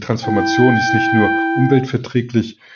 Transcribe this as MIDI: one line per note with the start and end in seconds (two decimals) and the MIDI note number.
0.24 0.70 64
0.24 1.84 79
0.85 1.69 64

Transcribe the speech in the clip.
Transformation, ist nicht nur umweltverträglich